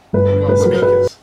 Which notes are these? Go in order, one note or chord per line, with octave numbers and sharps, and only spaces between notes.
G1 B4
D3
G2 B4
A#4
F#3
B4